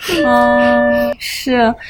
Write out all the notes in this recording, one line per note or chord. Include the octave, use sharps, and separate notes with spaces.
D5